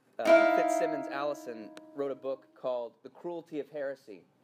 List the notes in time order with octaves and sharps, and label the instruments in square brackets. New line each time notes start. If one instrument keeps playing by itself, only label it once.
[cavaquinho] D#4 E4 F5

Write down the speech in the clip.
uh, FitzSimons Allison wrote a book called The Cruelty of Heresy,